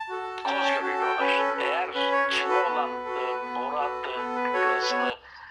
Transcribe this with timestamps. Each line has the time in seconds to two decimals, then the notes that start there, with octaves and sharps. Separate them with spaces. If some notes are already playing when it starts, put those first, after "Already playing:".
Already playing: A5
0.09 F#4 A4
0.46 C#4 G5
0.64 A5
0.82 F#4 A4 A5
1.01 G5
1.19 C#4 B4
1.38 A4
1.56 F#4 A4 B4
1.94 C#4 B4
2.12 C#5
2.31 F#4 A4
2.49 B4
2.68 B3
3.05 F#4 A4
3.42 B3
3.79 F#4 A4
4.16 B3 A4
4.35 B4
4.53 F#4 A4 C#5
4.82 B4
4.90 B3 C#5